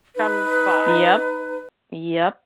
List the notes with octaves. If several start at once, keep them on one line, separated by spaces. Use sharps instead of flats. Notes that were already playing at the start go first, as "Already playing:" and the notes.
D#4 B4